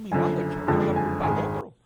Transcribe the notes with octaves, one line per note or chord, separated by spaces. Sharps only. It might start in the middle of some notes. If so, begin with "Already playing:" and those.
F#1 F#2 D3 F3 G#5
F#1 F2 D3 F3 G#3 A5
G#5
G#1 G#2 G#3 G#5